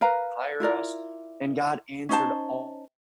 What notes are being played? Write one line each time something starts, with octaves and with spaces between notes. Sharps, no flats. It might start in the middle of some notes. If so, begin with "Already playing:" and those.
A#4 B4 F5 A#5
E4 F4 A#4 D5
C#4 D#4 C5 A5